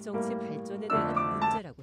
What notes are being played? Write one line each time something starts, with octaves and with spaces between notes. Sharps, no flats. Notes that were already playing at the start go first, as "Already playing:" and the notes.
Already playing: A2 G3
A2 G3 A#3
F2 D3 A3 D4 E6
D6
A5